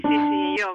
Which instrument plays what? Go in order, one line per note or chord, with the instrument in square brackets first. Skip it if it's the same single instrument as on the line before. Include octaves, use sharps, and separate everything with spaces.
[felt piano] D4